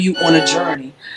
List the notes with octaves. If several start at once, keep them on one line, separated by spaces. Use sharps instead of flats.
C#4 F#4 A4 F#6